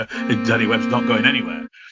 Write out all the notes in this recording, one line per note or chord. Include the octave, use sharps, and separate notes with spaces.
A#3 C4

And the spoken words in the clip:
Danny Webb's not going anywhere,